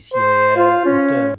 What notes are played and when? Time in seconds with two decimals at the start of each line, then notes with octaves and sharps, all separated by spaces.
0.14 C5
0.56 F4
0.86 C#4